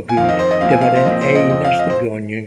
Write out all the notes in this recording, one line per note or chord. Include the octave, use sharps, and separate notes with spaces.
G#5
F2 D#3 C4 F5
D#5
C5
D#5
A#2 F3 C4 F5
G#5
F5
C5
A#2 F3 C4 D#5
C5
D#5
F2 F3 C4 D#5
F5
D#5
C5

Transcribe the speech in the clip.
Gud, det var den eneste gangen